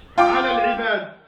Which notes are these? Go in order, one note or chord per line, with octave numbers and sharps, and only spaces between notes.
F4 G5 D6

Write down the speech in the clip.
على العباد